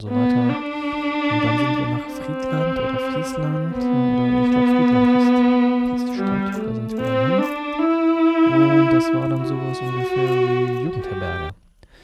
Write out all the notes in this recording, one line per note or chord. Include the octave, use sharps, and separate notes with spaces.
B3
D4
C4
B3
G3
A3
C4
D4
E4
F#4
G4